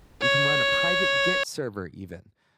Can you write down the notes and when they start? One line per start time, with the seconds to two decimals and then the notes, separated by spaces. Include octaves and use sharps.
0.22 C#5